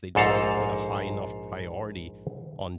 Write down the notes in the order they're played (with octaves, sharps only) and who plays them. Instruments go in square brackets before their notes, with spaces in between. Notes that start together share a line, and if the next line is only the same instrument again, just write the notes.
[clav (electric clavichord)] A#1 G#2 A4 F5 A#5